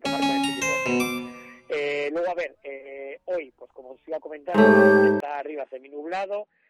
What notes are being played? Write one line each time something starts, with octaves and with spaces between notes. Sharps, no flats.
C#4
C#4
A#5
C5
B2
D6
G#2 A3 G4 C#5 G6